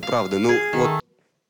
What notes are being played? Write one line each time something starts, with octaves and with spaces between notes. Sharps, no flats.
F5
F5
G#4
D#3
A3